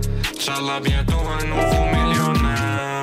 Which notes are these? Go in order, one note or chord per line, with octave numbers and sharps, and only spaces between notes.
E4 G4 E5 F#5
A#3 D6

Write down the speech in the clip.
Inch'Allah, bientôt un nouveau millionnaire.